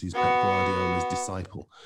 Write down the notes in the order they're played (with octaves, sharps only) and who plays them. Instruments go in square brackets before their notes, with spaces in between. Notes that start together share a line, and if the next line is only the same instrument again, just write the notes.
[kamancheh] B3 F#4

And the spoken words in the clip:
he's Pep Guardiola's disciple.